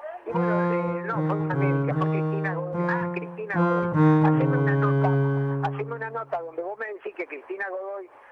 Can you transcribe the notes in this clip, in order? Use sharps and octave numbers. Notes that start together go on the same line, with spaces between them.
F3
D#3
C#3
D#3
F3
F3
D#3
C#3